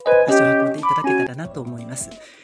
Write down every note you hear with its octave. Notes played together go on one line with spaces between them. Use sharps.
B4 C5 D#5 G#5
C#4 G4 D#5
B5 D6
C#4 F#4 G#5